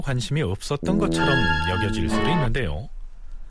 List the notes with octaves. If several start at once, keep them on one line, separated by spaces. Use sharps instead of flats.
E2
A5 F6 G#6
A2
G#3 F#4 A4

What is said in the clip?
관심이 없었던 것처럼 여겨질 수도 있는데요.